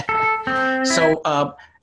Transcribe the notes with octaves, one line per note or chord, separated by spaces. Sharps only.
A4
C4
E4